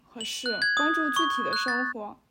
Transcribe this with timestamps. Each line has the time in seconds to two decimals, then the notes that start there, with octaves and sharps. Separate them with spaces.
0.21 F#7
0.46 F#6
0.62 G#6
0.77 D#6
1.16 C#6
1.53 F#6
1.68 A6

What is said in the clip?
是，关注具体的生活。